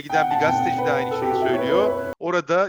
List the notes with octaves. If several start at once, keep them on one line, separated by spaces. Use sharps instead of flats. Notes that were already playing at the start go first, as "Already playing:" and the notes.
G5
F#5
A5
F#5
G5
F#5
B4
A4
G4
F#4
E4
C#5
B4
B4
C#5
B4